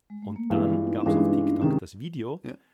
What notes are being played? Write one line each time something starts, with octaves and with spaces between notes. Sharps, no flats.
G#3
A3
A#3
G2 E3 G#3 B3
F4
D#4
C#4
G2 E3 G#3 D4
C3 D#3 G#3 C#4